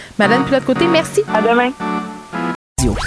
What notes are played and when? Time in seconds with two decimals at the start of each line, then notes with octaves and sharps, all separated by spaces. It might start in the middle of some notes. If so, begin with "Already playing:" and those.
0.23 C#3 F#3 A#3 D#4
0.76 C#3 F#3 A#3 D#4
1.28 F#3 A3 D4
1.80 F#3 A3 D4
2.33 F3 G#3 B3 E4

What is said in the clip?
Madeleine puis l'autre côté merci. À demain.